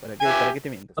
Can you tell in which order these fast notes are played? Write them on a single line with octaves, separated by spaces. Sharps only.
G#5 E5 G4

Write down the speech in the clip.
¿Para qué, para qué te miento?